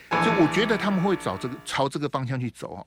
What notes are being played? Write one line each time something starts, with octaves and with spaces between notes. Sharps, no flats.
A#1 E3 A4 G#5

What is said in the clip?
所以我觉得他们会找这个朝这个方向去走啊。